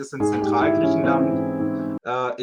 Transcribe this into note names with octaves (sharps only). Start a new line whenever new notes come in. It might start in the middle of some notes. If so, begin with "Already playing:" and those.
G#2 G#4
G4
G#2
E4
E3
C#4
E3 C4
G#2
G#2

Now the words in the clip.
ist in Zentralgriechenland. Äh,